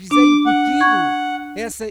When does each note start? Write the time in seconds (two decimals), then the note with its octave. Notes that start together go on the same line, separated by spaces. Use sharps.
0.11 D4 D6
0.46 F#5
0.81 C#6 G#6